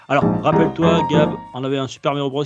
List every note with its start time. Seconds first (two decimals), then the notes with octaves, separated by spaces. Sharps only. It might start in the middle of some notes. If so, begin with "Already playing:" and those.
0.21 A#1 G#2 F3
0.52 C2 C3 G#3 A#5
0.82 F2 F3 G#3 C6
0.98 A#5
1.13 G#1 G#2 F3 A#3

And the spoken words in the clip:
Alors, rappelle-toi, Gab, on avait un Super Mario Bros.